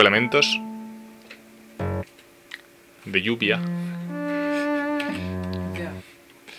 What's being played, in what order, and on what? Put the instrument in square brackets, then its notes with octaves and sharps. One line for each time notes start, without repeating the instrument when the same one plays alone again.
[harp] A3
F#1
[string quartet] F3
D4
F#2